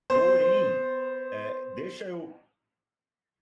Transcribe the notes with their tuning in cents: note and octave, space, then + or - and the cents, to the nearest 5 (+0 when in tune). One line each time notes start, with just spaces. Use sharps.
B3 +30 C5 +0